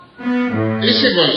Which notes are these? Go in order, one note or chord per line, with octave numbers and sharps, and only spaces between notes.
B3
A2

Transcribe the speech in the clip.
Esse negócio